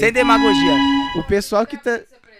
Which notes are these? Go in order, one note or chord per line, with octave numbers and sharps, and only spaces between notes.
C#4 G#5 B5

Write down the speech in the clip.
Sem demagogia. O pessoal que tá.